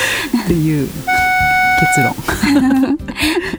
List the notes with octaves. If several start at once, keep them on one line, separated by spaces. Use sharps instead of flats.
F#5